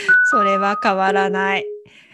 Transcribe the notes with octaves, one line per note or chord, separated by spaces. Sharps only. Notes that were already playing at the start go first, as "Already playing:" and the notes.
F#6
D#6
G#4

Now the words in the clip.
それは変わらない。